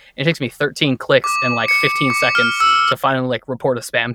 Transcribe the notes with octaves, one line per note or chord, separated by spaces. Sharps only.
D6
C#7
D6
F6
E6